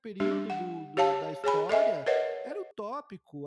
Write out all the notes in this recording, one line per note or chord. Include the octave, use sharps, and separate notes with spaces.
G3 D4 G4
F#5
G4 C#5 F5 A5
G#4 C#5 G#5 B5
A4 D#5 E5 G#5
A#4 B4 C#5 D#5 F#5